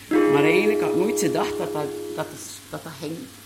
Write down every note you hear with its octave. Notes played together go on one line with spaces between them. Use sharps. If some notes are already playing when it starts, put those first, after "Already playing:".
D#4 F4 G#4